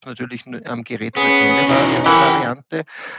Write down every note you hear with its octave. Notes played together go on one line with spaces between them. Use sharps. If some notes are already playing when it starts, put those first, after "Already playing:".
B3 C#4 G#4
E2 B2 D#4
E3 G4 A#4 F#5